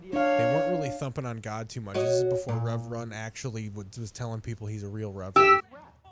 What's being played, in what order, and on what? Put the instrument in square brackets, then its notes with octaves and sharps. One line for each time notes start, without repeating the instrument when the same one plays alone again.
[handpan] D4 F5 [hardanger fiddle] C#5
[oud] F#4 C#5 D#5
A#2
[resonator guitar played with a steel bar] G4 [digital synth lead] E6